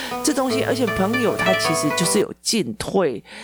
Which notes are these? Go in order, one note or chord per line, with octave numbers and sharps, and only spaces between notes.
B3
A2
A2 D5
D5
A2
D5
E5
D5
B3 C#5
B4
G3